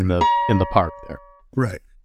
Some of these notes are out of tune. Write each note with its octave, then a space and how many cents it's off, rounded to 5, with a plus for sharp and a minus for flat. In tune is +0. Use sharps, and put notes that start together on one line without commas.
C#5 +40 A#5 +35